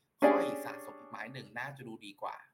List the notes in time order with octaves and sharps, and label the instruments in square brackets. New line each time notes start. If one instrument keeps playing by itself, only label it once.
[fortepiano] C#4 D4 G4 G#4 D5